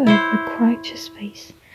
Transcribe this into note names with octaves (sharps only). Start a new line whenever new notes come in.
E4 C5 C#5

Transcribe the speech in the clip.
over Crouch's face